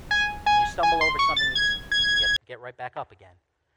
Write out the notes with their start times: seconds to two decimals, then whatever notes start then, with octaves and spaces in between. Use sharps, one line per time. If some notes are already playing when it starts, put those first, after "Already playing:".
0.11 G#5
0.46 G#5
0.83 G#5
1.01 C6
1.19 C#6
1.37 A6
1.55 G#6
1.92 G#6